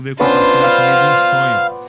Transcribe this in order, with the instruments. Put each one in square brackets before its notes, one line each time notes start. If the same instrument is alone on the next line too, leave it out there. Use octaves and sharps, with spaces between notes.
[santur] B3 C#4 E6 [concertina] D4 [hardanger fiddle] F4 C5
[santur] D5 [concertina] F5